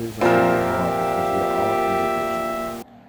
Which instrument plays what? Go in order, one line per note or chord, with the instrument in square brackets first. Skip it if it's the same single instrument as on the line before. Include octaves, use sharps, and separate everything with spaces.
[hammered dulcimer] A#2 A#4 [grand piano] F3 C4 [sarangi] G4 [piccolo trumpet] E5